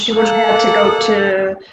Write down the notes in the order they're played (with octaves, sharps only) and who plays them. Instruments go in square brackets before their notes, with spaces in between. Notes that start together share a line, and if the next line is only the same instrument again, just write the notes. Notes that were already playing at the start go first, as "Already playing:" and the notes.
[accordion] A#3 [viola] A4 F#5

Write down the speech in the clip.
she wouldn't have had to go to,